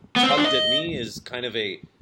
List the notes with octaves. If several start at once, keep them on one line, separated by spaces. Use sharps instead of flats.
B3
C4
C5
D4
D#5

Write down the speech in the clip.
tugged at me is kind of a